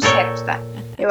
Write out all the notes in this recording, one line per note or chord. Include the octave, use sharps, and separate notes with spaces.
A#2 A4 A#4 C#5 G5